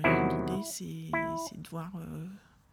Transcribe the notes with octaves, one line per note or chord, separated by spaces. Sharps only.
E2 C3 D#3 F#3 E4
E4